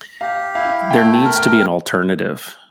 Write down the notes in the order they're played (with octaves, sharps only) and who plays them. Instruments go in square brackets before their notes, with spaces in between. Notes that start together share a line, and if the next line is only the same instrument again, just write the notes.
[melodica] G4 [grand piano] F5
[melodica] E4 [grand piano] F5
[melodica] A3 [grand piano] G5
[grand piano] A5
[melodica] A#4
[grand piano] G5